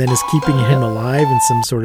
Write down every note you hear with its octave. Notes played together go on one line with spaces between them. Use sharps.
G#5 B5 C#6
C5 F5
A5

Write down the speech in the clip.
then is keeping him Yep. alive in some sort